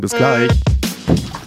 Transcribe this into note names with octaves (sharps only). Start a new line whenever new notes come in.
A#3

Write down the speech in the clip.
Bis gleich.